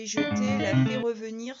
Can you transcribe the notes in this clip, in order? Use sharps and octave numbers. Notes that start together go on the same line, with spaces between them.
D4
G#2
G#2
D#4
C3
A3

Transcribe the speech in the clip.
est jeté la fait revenir